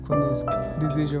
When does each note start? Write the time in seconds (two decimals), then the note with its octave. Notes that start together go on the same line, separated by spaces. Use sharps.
0.11 B2 B3 D4 D5 D6
0.48 E5 E6
0.84 E5 E6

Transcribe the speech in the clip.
conosco. Desejo